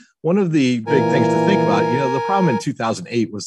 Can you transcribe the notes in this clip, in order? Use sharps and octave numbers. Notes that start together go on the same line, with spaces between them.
A#2 E3 A#4 G#5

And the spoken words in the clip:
one of the big things to think about, you know, the problem in 2008 was